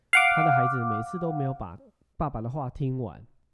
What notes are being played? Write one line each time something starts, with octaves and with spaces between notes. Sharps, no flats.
F5 F#5 D6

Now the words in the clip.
他的孩子每次都没有把爸爸的话听完，